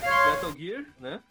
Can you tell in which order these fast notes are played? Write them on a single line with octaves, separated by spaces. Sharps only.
F5 C#5 C6